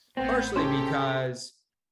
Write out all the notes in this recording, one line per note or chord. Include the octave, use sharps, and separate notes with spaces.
A1 B3 C4 C5
C#3 C#4 G4 A4 C5